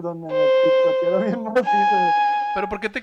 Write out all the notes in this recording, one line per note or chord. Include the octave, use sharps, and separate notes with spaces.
C5
G#5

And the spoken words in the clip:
donde me picotearon bien macizo, güey. Pero ¿por qué, te,